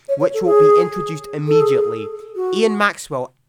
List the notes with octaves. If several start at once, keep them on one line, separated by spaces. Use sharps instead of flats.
C#5
C#5
A4
G#4
A4
G#4
F#4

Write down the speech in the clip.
which will be introduced immediately. Ian Maxwell,